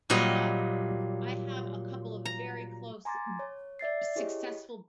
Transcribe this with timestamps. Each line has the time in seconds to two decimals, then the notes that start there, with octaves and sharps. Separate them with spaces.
0.10 A#2 F#3 G3 D#5
2.25 A#5
3.05 G#5 A#5 C6 D6 G#6 A6
3.39 C#5
3.79 D5 E5 A6 C7
4.16 E4 G4 G#4 C#5 D#5